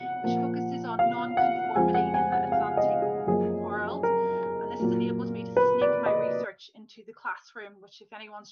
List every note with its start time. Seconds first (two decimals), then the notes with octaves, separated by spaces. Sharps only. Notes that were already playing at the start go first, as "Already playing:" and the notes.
Already playing: F#5
0.24 A#2 F3 A#3
0.99 F5
1.37 F#5
1.76 F2 F3 G#3 G#5
1.94 F#5
2.14 G#5
2.32 F#5
2.52 F5
2.77 D#5
3.02 G#4
3.27 F#2 F3 A#3 G#4
4.03 A#4
4.80 A#2 F#3 A#3
5.57 B4
5.82 D5
6.06 D#5